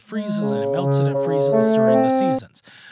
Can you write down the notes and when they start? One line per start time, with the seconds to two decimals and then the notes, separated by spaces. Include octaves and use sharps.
0.04 G#3
0.41 C#3
0.77 C#3
1.14 C#3
1.51 A3
1.88 C4